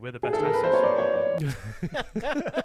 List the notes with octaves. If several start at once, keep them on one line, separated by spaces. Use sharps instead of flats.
G#4
A4
A#4
B4
C5
C#5
D5
C#5
D5